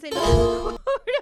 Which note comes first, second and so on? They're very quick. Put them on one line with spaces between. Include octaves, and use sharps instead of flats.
A4 F4 E4 G#4 A#3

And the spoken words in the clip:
se lo juro.